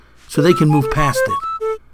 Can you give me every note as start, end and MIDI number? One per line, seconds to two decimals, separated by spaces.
0.36 0.45 71
0.49 0.62 88
0.69 0.79 80
0.82 0.93 69
0.97 1.13 85
1.14 1.28 72
1.29 1.39 85
1.41 1.56 88
1.60 1.72 69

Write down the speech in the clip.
so they can move past it.